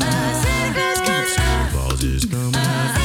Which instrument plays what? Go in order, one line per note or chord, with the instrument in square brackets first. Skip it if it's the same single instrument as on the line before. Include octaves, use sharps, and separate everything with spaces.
[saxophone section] F#4